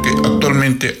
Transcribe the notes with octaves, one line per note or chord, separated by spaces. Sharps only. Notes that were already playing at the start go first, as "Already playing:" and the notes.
Already playing: D2 C6
D3 A3 C4
G2